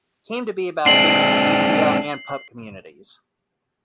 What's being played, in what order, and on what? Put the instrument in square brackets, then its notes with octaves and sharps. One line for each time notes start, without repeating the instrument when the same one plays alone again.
[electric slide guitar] G#3 C4 D4 [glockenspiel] C7 F#7